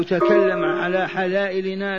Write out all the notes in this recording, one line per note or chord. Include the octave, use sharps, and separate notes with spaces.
F4 G4 G#4 D5 D#5 D#6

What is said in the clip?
يتكلم على حلائلنا